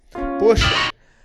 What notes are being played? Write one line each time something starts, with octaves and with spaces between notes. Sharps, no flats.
C#4 F4
E4 D5 G5 D#6 F6
D#4 F#4 C6 C#6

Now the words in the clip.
Poxa,